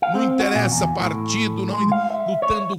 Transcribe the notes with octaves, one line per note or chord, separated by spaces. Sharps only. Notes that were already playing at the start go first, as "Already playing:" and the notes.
F5
C4
F#4
A#2
E2
A2
G#3
F5
E5
C#5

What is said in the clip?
não interessa partido, não lutando